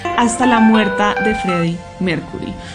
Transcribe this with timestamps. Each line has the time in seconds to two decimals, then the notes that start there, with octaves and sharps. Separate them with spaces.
0.05 F4
0.43 A5
0.57 G5
0.74 B4
1.17 G5
1.49 E6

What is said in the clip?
hasta la muerte de Freddie Mercury.